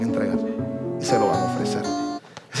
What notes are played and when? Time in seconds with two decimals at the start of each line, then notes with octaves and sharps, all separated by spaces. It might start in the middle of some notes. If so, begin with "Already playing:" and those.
Already playing: A#3 A4
0.08 C#4
0.33 A3
0.58 C3
0.83 F3
1.08 C#4 G4
1.33 B2 F#4
1.59 G#3
1.84 D4 F4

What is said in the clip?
a entregar, y se lo van a ofrecer. Ese